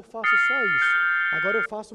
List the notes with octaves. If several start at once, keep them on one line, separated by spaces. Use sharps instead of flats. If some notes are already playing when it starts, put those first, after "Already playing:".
D#6 F6 A6 C7 C#7
G6 C#7 G7